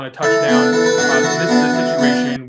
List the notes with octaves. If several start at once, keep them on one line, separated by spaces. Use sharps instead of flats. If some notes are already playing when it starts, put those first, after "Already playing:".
E3 A4
B3 D4
E3 A4
B4
B3 D4 F#4
A4
E3 F#4
B3 D4
E3
B3 D4